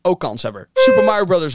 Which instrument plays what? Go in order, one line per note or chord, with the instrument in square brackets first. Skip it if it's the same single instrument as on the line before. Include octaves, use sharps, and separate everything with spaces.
[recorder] C5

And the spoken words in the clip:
Ook kanshebber. Super Mario Bros.